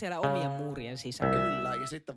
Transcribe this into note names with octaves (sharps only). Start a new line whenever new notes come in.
C#3
C2 E5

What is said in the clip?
siellä omien muurien sisällä. Kyllä, ja sitten